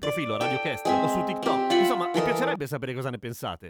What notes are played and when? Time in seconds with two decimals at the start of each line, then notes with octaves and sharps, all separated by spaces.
0.03 D5
0.41 A4 G5
0.85 G#3 C4 E5
1.43 C4 G4
1.70 F4 E5 F#5 B5
2.14 E3 A4 A#4 D#5